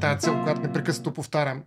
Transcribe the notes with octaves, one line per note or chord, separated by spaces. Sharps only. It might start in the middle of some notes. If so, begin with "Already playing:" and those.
C3 F#3 A#3 F4 E5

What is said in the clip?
тая цел, която непрекъснато повтарям.